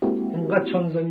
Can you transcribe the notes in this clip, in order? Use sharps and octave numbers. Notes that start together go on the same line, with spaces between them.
G#3 A#3 C4 E4 F#4 G4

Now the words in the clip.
اینقدر چانه زنی